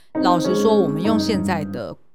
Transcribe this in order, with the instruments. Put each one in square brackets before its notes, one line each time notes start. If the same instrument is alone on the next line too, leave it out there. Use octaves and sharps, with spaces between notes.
[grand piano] C4 [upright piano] D#4
[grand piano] G#3 [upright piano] C#4
[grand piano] C4
[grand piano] G2 [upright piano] D#4
[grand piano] G2